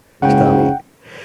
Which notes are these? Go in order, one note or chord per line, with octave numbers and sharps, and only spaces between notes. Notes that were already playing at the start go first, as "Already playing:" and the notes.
F#1 C#2 G#2 C#3 F#5 G5